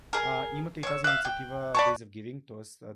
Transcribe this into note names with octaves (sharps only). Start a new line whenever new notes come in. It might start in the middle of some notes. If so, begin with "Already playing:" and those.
G#4 A#4
C#5 E6
E5 F5 F#6
G5
C#5 D5 A5 B5 C#6